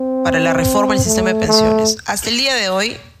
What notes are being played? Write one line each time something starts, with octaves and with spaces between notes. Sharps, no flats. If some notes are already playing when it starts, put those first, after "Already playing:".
Already playing: C4
A3
A3